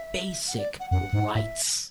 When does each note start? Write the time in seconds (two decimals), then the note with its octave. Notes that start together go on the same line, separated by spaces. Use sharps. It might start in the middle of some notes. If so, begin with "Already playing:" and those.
Already playing: E5
0.47 F#5
0.58 D5
0.80 F#5
0.91 F#2 F#5
1.13 G#2
1.35 A2 E5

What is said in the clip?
Basic rights.